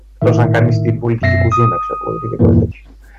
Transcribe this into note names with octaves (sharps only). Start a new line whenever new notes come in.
A2 D#3 E5
F#2 B2 E5 A#6 C7
D#6
E2 G2 A#2 E3 A#3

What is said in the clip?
Εκτός αν κάνεις την πολιτική κουζίνα, ξέρω εγώ, ή οτιδήποτε τέτοιο.